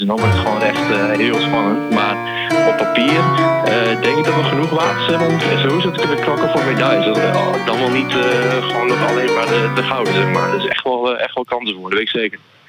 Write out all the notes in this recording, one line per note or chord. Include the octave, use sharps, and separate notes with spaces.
A#2 F#3 A#3 A#4
D4
C#4
C#4
B2 F#3 B3 D4
D4
D4
D3 A#3 D4
A#2 A#3
D3 A#3 E4
E4
E4
C#3 E3 B3 F#4
E4
B2 A#3 F#4
F#4
A#4
C#3 E3 A#3 B4
G4
B4
A#2 G3 B3 B4
E4
F#4
G4
C#3 F#3 B3 A#4
B4
B2 A#3 A#4
F#4
E4
C#3 E3 G3 B3 C#4
E4
D4
C#3 F#3 A#3 E4
F#4
G4
B2 F#3 B3 F#4
C#4
D4
C#4
G4
C#3 F#3 B3 A#4
G4
F#4
F#4
D3 G3 B3 A#4
E4
F#4
A#4
A#4
C#3 G3 B3 G4
G4
C#3 F#3 A#3 A#4
B4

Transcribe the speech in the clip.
En dan wordt het gewoon echt uh, heel spannend. Maar op papier uh, denk ik dat we genoeg wapens hebben om sowieso te kunnen knokken voor medailles. Dan wel niet uh, gewoon nog alleen maar de, de gouden, zeg maar. Dus echt wel, echt wel kansen voor, dat weet ik zeker.